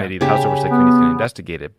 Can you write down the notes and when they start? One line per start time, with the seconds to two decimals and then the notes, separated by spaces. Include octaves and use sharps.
0.21 C#3 G4 E5
0.70 B3